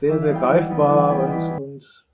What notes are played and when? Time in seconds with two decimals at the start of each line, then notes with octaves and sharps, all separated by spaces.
0.09 E3 E5
0.22 F5
0.29 G3 B3 D#4
0.35 G5
0.48 E3 F#5
0.69 G3 B3 D#4
0.90 E3 F#5
0.99 G5
1.09 G3 B3 D#4 G#5
1.20 G5
1.30 E3 B5